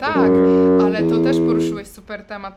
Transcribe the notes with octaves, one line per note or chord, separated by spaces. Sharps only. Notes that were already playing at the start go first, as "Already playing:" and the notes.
F#2
E2